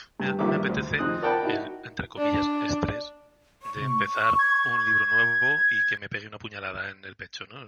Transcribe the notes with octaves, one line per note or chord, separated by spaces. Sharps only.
G2
A#1 G2 D#3 E5 D6
D2
F2 C4 D#4 D#6 F#6
A#4 D5 F#5 G5 A5 B5
D#4 E4 F#4
D4
C#6
G#6